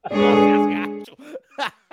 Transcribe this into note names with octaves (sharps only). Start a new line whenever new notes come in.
G#3 D4 G#4 C#5 D5
B4
A4
G#4